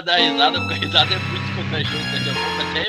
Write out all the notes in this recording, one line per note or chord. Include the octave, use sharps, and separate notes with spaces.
A#3 C#4 A4
G2 E6
C2 C#3
B1 F6 G#6
F2 D#3 F3 A4 A#5